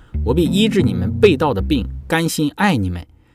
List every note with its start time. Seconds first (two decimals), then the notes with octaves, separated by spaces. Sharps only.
0.14 D2
0.45 C#3 F3 A3 C4
0.79 F#2 B2 A#3
1.59 C2